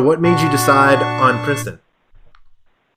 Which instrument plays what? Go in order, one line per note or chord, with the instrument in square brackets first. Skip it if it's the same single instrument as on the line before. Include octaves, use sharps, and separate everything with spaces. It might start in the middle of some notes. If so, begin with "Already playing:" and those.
[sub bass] A#2 [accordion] D4 A5 C#6 [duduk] F#4